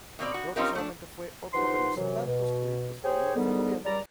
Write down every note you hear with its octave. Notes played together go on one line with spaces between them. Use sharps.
B2 A#3 C4 D5
F#4
C4 C#4 D#4 F4 G4 A#4
A3 D4
C3 E3 F3 D#4 F#5 C6
F#2 C3 E3 F#3
B2
G4 G#4 C5 C#5
G#2 D3 D#3 G3 B3
C#2 G3 D5 A#5